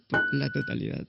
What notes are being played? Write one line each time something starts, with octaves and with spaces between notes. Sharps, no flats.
F#6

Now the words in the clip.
pues, la totalidad,